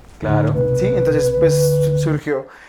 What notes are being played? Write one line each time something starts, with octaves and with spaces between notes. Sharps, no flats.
D2 A2 D#4
B1 C3 B4
D2